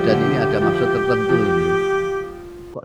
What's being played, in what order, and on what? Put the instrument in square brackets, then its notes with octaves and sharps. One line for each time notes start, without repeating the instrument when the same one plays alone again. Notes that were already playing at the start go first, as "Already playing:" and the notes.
Already playing: [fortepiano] F3 G3 A3 [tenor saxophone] G4
[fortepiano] D3
D3
F3
F3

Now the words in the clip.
dan ini ada maksud tertentu ini. Kok